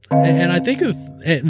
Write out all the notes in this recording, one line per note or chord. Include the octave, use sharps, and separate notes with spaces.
D3 C4 D#5 F5